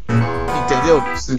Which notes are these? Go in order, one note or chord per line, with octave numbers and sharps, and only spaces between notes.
A#2 C#3 A3 F#4
E2 A#2 C#7
D2 F3 B3 F#5
G3 A3 C#4
G5
E4 G4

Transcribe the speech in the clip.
Entendeu? Sim.